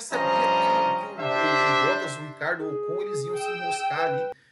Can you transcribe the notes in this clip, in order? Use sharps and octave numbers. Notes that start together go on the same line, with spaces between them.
G2 F3 C#4 C5 D#5 A#5
D4 G4 C5 E5
G#4
G5 E6
B4